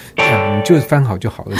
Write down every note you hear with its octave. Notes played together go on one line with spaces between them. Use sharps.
A4 C#5 D5 G5 A5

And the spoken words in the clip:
呃，你就翻好就好了。